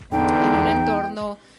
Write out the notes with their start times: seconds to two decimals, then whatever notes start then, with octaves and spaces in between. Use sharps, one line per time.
0.12 E2 D3 D#4 G5